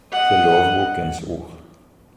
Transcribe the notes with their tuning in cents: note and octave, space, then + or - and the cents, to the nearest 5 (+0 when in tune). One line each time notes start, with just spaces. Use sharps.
D#5 -5 F#5 +0